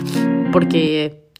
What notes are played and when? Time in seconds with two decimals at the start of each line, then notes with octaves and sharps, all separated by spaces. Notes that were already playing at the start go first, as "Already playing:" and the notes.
Already playing: C#3 F3
0.15 A#3 C#4
0.44 C#3 F3 C4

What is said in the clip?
porque,